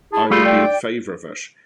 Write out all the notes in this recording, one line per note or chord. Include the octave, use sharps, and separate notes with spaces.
E4 G#4 A5
G3 A3 F4 G#4 B5
D5 G5